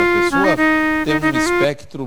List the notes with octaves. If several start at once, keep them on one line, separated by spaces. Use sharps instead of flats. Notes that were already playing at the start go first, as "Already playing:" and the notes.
Already playing: F4
C#4
D#4
D#4
D#4
D#4
D#4
F4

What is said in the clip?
uma pessoa tem um espectro